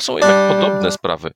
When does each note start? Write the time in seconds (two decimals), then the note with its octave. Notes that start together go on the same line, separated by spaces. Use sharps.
0.21 G3 D4